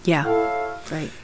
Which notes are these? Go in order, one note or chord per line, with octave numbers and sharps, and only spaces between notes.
A2 E4 A4 C#5 F5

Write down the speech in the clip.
yeah. Right.